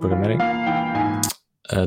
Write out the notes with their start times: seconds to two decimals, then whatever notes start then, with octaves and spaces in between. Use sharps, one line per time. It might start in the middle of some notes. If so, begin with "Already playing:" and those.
Already playing: E3
0.11 F4
0.40 A#3 F5
0.67 E3 G5
0.94 G#2 G#5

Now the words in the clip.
programmering. Eh,